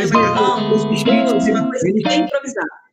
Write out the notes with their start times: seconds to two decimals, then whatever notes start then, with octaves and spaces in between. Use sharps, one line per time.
0.15 B1 F#2 F4 D#5 C6
0.35 C5 D#5 F#5 G5 B5
0.56 D2 G#3 A3 B3
1.05 A#3 C4 E4 C5 E5 F5
2.05 F#3 D#4 D5 F5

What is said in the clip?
Mas macarrão, esses kits, uma coisa eles, bem improvisada.